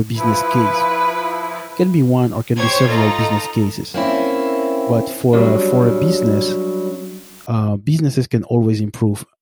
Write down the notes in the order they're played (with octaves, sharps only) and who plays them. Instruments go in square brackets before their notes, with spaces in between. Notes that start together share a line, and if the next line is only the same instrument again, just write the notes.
[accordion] F3 E4 [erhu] B4
[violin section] G4 C5 C#5 G#6
D#4 F4 A4 A#5
[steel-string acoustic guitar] A#3 C4 C#4 E4
[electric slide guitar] F#3 G3 C#4 D4